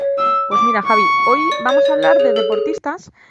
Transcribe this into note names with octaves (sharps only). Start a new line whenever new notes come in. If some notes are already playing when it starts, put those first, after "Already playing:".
Already playing: C#5
E6
D6
C#6
D5
C#5
D5
C#5
G#4
A4
G#4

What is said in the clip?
Pues mira, Javi, hoy vamos a hablar de deportistas